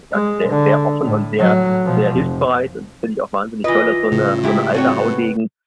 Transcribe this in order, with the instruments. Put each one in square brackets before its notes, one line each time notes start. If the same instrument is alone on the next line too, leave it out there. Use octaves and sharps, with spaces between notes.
[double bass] G#3
D3
A2
A2 F#3
B2 F3
F1
[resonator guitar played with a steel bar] E3 B4 [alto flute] F4 [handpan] D#5
[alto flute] F4
[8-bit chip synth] A2 [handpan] C#3
[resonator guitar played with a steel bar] A#2 E4 G4 [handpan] G#3
[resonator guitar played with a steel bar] A3 F#4 C#5 [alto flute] C4
[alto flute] B4